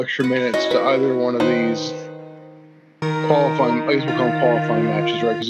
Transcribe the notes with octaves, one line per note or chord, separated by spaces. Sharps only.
B4 F#5
C#4 E4 F#4 D#5
E4 B4
D#3 D#4 B4 C5
D#3 A#4
F4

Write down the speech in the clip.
extra minutes to either one of these qualifying. I guess we'll call them qualifying matches, right? Because